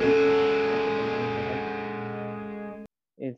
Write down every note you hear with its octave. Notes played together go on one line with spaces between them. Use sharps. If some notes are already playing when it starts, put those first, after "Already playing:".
G#3 C#4 F#4 A4